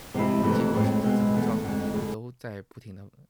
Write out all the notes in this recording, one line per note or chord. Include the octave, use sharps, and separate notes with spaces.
C3 F3 G#3 C4 E4
F2 C3 E3 A3 E4
A2 G#3 C4 G#4
B2 G#3 C4 G#4
E2 D3 A3
F2 D3 G#3
D3 A3 E4 G#4